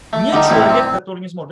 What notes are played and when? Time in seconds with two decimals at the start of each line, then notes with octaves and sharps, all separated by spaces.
0.13 A3
0.32 D3 G3 D#4
0.50 A2 C3 G3 E4
0.69 C4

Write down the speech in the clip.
Нет человека, который не сможет.